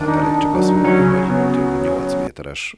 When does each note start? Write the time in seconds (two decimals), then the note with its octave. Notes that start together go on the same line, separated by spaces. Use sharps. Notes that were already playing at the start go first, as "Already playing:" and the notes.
Already playing: D#3 D4
0.08 D#4
0.23 D#4
0.38 D#4
0.54 F#3
0.68 D#4
0.84 F#3 C#4
0.99 C#3
1.14 C#3
1.30 B3